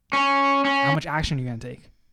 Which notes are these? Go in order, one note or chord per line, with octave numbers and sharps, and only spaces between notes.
C#4
C#4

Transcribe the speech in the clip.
how much action are you going to take?